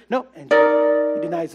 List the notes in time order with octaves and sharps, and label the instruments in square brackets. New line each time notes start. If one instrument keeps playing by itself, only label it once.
[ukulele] D#4 A#4 D5